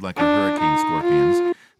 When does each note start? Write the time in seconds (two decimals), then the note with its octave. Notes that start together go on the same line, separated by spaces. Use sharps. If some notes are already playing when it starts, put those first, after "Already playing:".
0.17 D4
0.59 D#4
1.02 F4